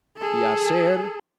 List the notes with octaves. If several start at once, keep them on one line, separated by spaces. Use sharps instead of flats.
G#4 A4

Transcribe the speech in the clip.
y hacer